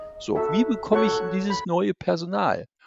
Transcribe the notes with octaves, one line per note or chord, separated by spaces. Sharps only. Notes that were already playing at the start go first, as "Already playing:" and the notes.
Already playing: D#5
F#4 A4 E5
F#4 A4 C#5 F#5 C#6
B5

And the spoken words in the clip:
So, wie bekomme ich dieses neue Personal?